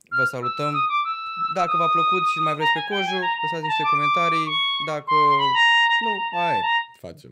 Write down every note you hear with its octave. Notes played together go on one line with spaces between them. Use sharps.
F6
E6
D#6
D6
E6
E6
D#6
A#5
G#5
G5
G#5
A#5
A#5
A#5
A5
D6
D6
C#6
C6
B5
A#5
A#5
A#5
A5
A#5